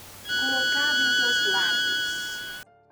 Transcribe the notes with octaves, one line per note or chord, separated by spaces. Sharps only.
F#6 G#6